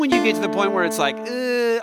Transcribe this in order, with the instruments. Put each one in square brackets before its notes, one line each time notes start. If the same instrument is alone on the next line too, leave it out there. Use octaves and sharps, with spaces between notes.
[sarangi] A3 [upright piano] D4 [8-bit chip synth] F4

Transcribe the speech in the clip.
when you get to the point where it's like, uh,